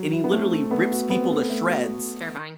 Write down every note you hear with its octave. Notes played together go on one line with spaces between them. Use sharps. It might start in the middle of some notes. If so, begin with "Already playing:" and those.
Already playing: F#3
E4
B3
A3 C4
A4
A3 B3
F#4
B3 C4
A4
A3
F#4